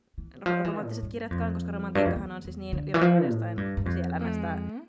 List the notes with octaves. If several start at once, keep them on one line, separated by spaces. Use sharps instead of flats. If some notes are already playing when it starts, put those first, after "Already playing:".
E3
F3
E3
A2
G2
F2
G2
F2
E2
E2
D3
E3
F3
A2
G2
G2
F2